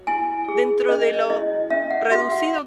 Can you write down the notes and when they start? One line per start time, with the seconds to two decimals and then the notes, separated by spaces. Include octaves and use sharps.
0.07 E4 G#5
0.48 G#4
0.89 C#4 D#5
1.30 E4 D#5
1.70 C#4 E5
1.90 F#5
2.11 F#4 E5
2.32 F#5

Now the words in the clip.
dentro de lo reducido